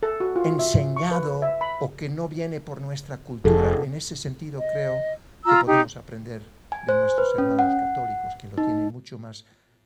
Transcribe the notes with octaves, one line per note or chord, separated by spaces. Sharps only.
A4
F#4
F4
E5
C#6
B4
E5
B5
F1 C3 G#4 A4
D#5
F4 A#5 E6
D#4 G4
G#5
C5
B4
C#4
F#5
D#4